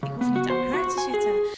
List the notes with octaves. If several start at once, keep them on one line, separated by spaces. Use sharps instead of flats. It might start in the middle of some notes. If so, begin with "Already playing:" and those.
C#3
B3
F#4
C5
F#4
G#5
G#4